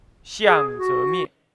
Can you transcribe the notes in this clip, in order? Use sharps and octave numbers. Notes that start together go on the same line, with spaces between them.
G#4
F#4